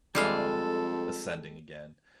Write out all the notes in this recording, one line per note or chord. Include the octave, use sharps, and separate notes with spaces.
F2 G3 G#3 A4 F5